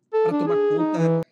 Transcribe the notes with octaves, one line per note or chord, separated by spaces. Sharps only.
A4
D4
G#4
D#4
E3